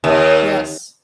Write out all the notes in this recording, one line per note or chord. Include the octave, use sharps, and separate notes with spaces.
D#2